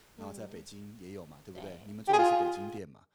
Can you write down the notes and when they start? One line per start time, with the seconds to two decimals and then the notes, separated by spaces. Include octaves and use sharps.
2.08 G4
2.13 G#4
2.19 F4